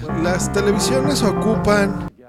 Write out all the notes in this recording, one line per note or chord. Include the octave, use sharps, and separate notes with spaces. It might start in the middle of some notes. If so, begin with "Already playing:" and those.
C2
C2
C2
C2 A#4
F3
G4
C3
A#1 F4
A#1 G4
F3 F4
G1
D3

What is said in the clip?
las televisiones ocupan